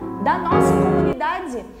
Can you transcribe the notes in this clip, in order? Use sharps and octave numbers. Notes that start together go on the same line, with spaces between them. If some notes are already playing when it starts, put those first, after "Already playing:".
Already playing: A2 F#3 C4 E4
E1 D#2 D#3 F#3 C#4